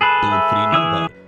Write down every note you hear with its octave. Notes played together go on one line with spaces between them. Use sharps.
G#4 A4 B4
E5
E3 G#4 E6